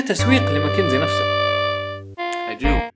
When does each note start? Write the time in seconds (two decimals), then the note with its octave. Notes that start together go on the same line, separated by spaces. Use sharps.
0.19 G2 D5
2.18 F4
2.64 G#1 A#3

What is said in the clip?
تسويق لماكنزي نفسه. عجيب